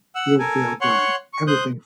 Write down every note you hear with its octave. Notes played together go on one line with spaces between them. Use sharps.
F#5 E6
A4 A#4 G#5
C#5 F#5 C6 C#6
C#6
C5 D#6 F#6 G6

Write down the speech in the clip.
you feel good. Everything